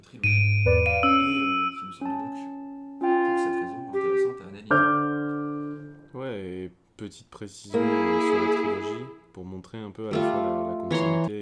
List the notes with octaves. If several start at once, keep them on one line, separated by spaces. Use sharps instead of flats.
G#2 D7 D#7
E2 B4 D5
F5 D#7
C#4 E6
C#4 A5
C#4 F4 G5
G4
D3 C5 D6 F6 G6
A#3 E4 G#4
G3 A3 F4
E3 C#5 A#5 C6